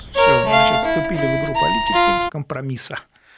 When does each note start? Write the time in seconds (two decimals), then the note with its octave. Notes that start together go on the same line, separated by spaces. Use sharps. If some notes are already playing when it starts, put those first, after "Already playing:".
0.15 A#4 C#5
0.47 A3 F5
0.85 E4
1.16 E4
1.55 A#5
1.93 F4